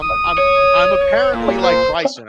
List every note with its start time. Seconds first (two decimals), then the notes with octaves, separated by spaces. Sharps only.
0.02 D#6
0.38 C#5
1.33 A#2
1.63 C5